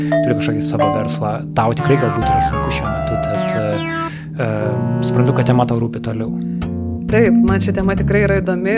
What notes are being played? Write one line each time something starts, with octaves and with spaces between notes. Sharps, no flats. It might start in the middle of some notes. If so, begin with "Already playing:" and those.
E5
D5 F#5 C6
D3 F4
C#2 C4 G5
G#4 C#5
E5 F5 D6
F#3
E4
B2 F#3
F2
A#2 C4
A#3
G2
G#1 F#3
C#2